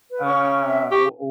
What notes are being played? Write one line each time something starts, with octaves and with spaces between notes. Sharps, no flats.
B4
C#4 C#6
E5
G4 C#6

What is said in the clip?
a, a,